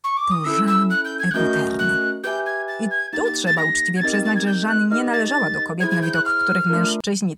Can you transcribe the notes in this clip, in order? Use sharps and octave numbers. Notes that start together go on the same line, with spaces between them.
C#6
D6
D#6
C#4 E4 A4 E6
E6
F#6
G6
G#6
F#6
A3 C#4 F#4 A#4 D#5 G6
F#6
G4 B4 E5 G#5 G6
G#6
A6
G#6
A#3 D#4 G4 A6
A6
A6
A#6
G#6
C4 D#4 G4 A#4 D#5 A6
A6
A6
G#6
G6
F#6
D#4 G4 A#4 D#5 F6
A6
A6
E4 G#4 C5 G#6
G#6
G6
F#6
F6
A3 D4 F4 A#4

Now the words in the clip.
to Jean Ebutern. I tu trzeba uczciwie przyznać, że Jeanne nie należała do kobiet, na widok których mężczyźni